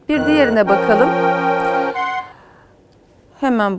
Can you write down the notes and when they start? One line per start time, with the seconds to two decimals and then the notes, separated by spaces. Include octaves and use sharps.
0.14 F2 D#3 F#6
0.66 F3 C#4 A#4 G5
1.95 F#5 C6